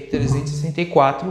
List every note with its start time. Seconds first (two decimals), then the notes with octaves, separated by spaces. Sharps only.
0.14 B3
0.19 B2
0.25 A#2
0.31 C3
0.36 D3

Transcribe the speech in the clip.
364